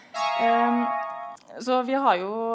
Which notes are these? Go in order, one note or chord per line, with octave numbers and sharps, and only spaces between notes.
E5 F5 G#5 A#5 C#6 D#6